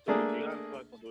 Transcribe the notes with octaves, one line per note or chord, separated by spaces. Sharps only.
A3 A#3 D4 G#4